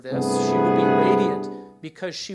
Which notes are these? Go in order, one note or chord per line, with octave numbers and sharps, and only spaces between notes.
G2 C3 A3 B3 E4 G#4